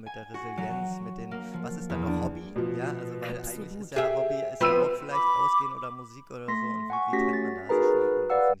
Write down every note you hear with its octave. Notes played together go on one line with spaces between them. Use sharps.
G#5
F#4
F#3
A#3
F3
E2
D4
B2 F3
G4 G#4 E5
F3 B3 C4 C5 E6 D#7
B5 D6
A3 C6 A#6 B6
F#5 G#5 C#6
A3 C#4 F#4 G4 A#6 B6
A6
D#4 F#4 G#4 A#4 B4 A#5
B4 D5 F5 F#5 E6